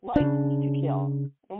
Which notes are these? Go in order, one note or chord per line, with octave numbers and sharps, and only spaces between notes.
C#3 D4